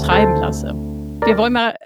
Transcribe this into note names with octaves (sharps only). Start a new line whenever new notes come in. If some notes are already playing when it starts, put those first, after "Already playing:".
Already playing: D2 D3 A3 C4
A4 C5
A#4 D5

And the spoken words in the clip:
treiben lasse. Wir wollen mal